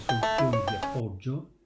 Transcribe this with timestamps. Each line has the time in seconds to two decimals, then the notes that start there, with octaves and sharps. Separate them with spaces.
0.09 G5
0.23 A3
0.38 E4
0.53 C#5
0.68 G5
0.83 C#4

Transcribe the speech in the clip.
soluzioni di appoggio